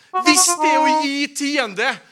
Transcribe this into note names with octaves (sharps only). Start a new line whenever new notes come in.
F#4
F4
F#4
F4
D#4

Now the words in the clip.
Hvis det å gi tiende